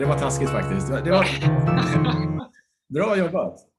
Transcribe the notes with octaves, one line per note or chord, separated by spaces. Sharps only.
C#2
D#5 F#5 C#6 E6
C#2 C3 D#3 A6
F#1 C3 F3 A3 D6 E6
F2 D#3 A3 C#5 C6